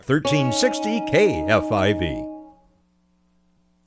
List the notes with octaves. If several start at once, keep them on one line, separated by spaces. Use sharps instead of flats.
C#4 D#4